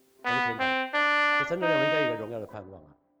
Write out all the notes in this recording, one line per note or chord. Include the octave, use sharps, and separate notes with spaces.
B3
C4
D4
D#4